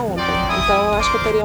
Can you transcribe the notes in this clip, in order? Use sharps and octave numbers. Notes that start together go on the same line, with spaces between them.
C#4 D#4 F#4 D5 G5 C6
E4 G#5 D#6
A#4 C5 D5 C6 D6